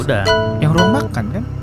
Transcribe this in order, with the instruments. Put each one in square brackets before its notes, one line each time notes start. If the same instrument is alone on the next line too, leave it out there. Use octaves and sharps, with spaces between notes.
[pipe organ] A2 [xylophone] A4 E5 B5 F#6
[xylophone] A4 E5 B5 F#6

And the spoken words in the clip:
udah Yang ruang makan kan?